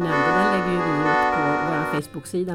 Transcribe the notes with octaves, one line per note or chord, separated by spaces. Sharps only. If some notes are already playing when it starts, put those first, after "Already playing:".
Already playing: B3 D4 F#4
A4
A4
G#4
A4
A#4
A#4